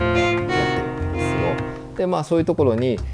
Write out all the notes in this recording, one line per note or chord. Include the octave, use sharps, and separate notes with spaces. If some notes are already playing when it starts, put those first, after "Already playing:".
Already playing: A2 F3
F4
C3 D#3 F#4
C3 D#3 F4